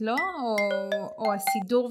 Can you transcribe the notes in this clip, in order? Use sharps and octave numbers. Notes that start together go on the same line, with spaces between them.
B6
C7
C#5
D#5
G5
G5